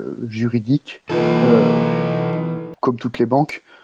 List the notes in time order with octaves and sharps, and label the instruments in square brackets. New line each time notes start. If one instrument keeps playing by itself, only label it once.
[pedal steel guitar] E3 [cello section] A#3 [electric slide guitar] D#4 A4 [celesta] F4 B4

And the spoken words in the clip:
juridiques, comme toutes les banques,